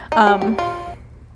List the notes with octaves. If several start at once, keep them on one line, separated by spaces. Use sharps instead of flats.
D#4
G4
G4
F4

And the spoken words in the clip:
Um,